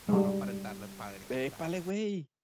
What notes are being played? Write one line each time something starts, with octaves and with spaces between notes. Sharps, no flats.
G3 G#3